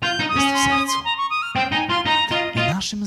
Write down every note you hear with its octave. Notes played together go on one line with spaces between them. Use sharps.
F4 G6
D#4
D#6
C#4
C6
D#6
C6
A#5
C#6
D#6
F6
C4 G5
D#4 G#5
F4 C6
D#4 A#5
F4 D#5
F4 D#5